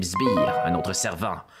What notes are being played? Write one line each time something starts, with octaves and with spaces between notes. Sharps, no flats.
C6
B4
D#5
F#5